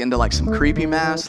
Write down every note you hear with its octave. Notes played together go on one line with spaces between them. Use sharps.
A1
D2
A3
D1
D#3
E3